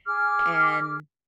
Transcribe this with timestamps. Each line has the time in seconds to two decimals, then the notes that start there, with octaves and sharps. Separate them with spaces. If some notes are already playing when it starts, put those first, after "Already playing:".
0.05 G#4 D6 F6